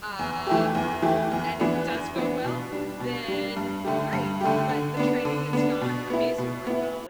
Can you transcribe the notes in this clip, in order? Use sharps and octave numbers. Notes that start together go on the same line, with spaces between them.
E2
E3 A3 G4
E2
E3 A3 G4
E2
E3 B3 D4
E2
E3 B3 D4
B2
G3 D4
B2
G3 D4
G2
D3 A3 G4
G2
D3 A3 G4
D3
B3 D4
D3
B3 D4
B2
B3 E4
B2
B3 E4